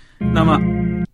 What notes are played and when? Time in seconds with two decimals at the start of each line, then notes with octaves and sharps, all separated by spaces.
0.21 C#2 B2 F3 G#3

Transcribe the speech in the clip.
那么